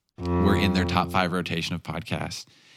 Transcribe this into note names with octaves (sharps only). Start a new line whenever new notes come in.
F2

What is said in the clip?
were in their top five rotation of podcasts.